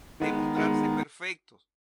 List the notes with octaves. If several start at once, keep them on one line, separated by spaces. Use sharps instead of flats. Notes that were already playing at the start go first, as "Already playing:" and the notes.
D#3 G#3 B3
D#3 G#3 B3